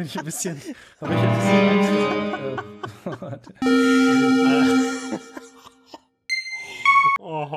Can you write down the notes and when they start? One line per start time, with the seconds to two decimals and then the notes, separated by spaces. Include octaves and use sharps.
1.05 G2 A#2 E3
1.42 G3 G#3
1.86 G#3 D#4
3.62 C4 A#4
6.30 C7
6.85 C#6